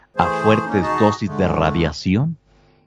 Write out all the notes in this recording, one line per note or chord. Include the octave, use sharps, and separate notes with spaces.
E3 A3 G#4 C5
A#3 C#4 D#4
B2 D#4 F#4 G#4 D#5 A5
D3 G#3 A3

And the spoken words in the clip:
a fuertes dosis de radiación